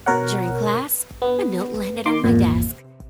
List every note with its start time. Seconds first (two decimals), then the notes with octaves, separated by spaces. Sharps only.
0.06 B2 A#4 C#5 F#5
1.22 B3
2.06 D#3 C6 D6
2.24 G#1 E2 A#2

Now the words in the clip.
During class, a note landed on my desk.